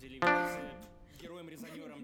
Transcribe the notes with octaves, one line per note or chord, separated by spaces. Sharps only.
F3 D4